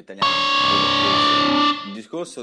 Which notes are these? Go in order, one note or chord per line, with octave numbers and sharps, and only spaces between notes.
D4 C#5